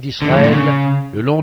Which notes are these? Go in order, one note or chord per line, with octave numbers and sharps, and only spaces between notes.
D3
F2
A2
A#2
C#3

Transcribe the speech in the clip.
d'Israël, le long